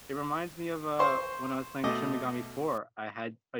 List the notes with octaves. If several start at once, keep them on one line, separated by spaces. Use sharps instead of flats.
C5 C6 C#6
B2 A3 D#5 D6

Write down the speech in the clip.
It reminds me of uh, when I was playing Shin Megami 4, I had a